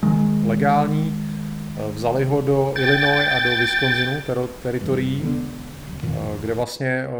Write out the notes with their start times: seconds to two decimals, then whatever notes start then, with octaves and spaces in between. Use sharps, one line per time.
0.03 D#3 G#3
2.76 G5 A6
4.81 E2 G2
5.21 E1 D3 B3
5.87 D1
6.03 F2 A#2 D#3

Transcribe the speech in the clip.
legální. Vzali ho do Illinois a do Wisconsinu, ter- teritorií, kde vlastně